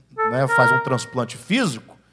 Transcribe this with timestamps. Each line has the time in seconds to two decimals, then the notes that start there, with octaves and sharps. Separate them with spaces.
0.18 A4
0.49 A#4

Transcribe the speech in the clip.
né, faz um transplante físico,